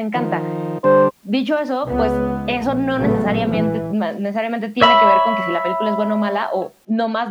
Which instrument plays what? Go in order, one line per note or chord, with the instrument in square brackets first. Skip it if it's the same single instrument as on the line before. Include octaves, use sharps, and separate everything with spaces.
[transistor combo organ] D#3 F3
[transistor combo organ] D3 G3 D4 [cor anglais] C5
[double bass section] C#2 B3
A#1
A1 A#2 C#3 F#3 A3 B3
E3
[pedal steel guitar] C#5 E5 B5